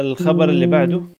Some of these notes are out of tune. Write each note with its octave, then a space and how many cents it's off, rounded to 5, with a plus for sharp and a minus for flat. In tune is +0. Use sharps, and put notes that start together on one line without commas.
F3 -10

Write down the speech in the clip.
الخبر اللي بعده